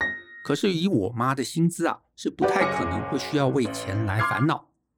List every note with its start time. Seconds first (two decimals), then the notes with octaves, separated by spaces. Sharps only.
0.01 A#6
2.42 F#4 G4 B4 D5
2.60 F#1 F#3 G#5 D6 A#6 C#7
3.65 A1
4.19 C6 D6 F6 G#6 C7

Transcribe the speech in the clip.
可是以我妈的薪资啊，是不太可能会需要为钱来烦恼，